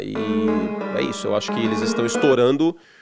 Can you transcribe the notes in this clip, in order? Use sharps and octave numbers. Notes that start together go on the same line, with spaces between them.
A3
G#3
G3
G#3
A3
A#3
B3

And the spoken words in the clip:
E é isso, eu acho que eles estão estourando